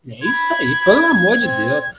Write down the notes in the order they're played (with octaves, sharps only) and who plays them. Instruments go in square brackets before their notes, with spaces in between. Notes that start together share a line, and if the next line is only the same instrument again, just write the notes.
[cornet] B5 [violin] G#6
[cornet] C4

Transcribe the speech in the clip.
É isso aí, pelo amor de Deus.